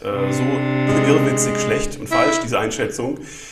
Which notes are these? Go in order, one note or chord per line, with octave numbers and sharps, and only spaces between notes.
C3 D4
G#3
E4